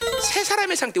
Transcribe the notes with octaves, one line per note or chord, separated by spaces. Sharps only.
A#4
E5
C5
A4
G#5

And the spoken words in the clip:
세 사람의 상태.